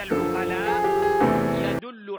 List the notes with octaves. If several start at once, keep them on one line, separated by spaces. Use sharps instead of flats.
F#2 D3 F3 A4
G#4
G4
G#4
E2 C3 E3 A3